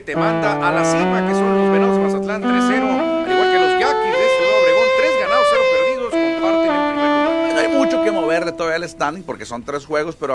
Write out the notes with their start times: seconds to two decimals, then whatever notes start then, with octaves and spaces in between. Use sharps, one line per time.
0.15 E3
0.44 D3
0.71 E3
1.00 F#3
1.28 G3
2.43 B3
2.71 C4
2.99 E4
3.28 F#4
3.85 A4
4.12 C5
4.42 C5
5.27 D5
5.54 C5
6.12 E4
6.41 E4
6.69 D4
6.97 D4
7.26 E4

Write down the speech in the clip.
te manda a la cima, que son los Venados de Mazatlán 3-0, al igual que los Yaquis de Ciudad Obregón, 3 ganados, 0 perdidos, comparten el primer lugar. No hay mucho que moverle todavía el standing, porque son tres juegos, pero